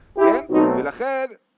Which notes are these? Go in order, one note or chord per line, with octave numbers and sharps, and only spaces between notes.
E4 G4
B2 F#3 A3 C4 D#4 F#4